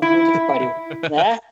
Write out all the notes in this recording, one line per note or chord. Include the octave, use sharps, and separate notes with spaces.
E4